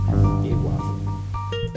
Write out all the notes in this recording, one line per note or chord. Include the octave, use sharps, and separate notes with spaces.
G#1 G2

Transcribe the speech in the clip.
men, qué guapo.